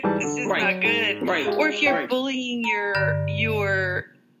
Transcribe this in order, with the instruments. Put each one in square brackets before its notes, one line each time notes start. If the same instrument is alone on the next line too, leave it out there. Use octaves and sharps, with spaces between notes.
[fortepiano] G#2 E3 G3 A5
D3
F#3
G#2
G#3 F4 G4
C#5 G5
[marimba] A#5
G2 D3 D5